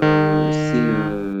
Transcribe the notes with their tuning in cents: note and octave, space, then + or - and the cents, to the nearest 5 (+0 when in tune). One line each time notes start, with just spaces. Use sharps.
D#3 -30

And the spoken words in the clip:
ces,